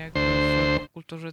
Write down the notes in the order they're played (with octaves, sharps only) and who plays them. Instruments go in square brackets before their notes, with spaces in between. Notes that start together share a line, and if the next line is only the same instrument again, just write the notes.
[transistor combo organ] D2 C5